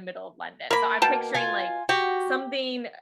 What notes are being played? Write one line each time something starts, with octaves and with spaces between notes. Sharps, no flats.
A#3 A#4 B5
B2 G5 A5
F4 G#5
F#4 G4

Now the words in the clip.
middle of London. So I'm picturing like something